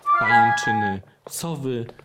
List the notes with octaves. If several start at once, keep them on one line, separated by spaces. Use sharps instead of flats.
D6
F5
B5
G#5